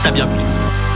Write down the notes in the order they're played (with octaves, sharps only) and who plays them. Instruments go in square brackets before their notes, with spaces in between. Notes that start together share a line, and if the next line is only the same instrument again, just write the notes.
[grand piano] G#1 G#2 E3 G#3 C#4